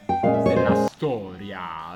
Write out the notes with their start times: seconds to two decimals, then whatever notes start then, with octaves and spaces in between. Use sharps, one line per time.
0.09 G5
0.23 A#2 G#3 C#4 F5
0.34 E5
0.46 C#5
0.56 C5
0.66 A#2 G#3 C#4